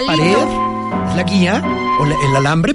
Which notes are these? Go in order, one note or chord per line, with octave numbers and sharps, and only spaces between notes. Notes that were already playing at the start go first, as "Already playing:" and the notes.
Already playing: C6
A2 G3 C4 F#4
F#2 D3 G3 B3
B2 G3 B3 D4 F#4 C6
B5